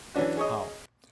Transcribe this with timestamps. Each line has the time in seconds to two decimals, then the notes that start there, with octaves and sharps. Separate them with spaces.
0.15 E3 F#3 C#4 D4 F#4
0.37 G#4 C#5 D#5